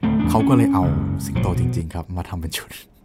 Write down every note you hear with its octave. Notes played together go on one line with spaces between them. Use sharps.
D1 A3 C4
E2 D4
C#4
F#1 C#2
A#1 F3 F#3
B2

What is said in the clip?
เขาก็เลยเอาสิงโตจริง ๆ ครับ มาทำเป็นชุด